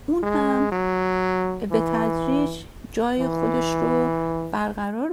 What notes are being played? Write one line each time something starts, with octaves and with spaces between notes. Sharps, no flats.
G#3
F#3
E3
E3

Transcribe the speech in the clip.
اون هم به تدریج جای خودش رو برقرار